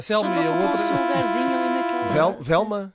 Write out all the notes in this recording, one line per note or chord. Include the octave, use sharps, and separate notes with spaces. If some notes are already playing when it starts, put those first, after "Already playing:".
E4 F4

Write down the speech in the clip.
Selma e a outra. seu lugarzinho ali naquela. Vel, Velma?